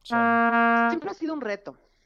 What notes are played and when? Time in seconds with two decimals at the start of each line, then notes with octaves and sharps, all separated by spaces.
0.12 A#3
0.51 A#3